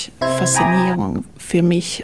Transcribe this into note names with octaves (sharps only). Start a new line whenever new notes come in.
C3 E4 C5 G#6
G5 G#5 A#5 B5 D6 D#6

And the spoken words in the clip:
Faszinierung für mich.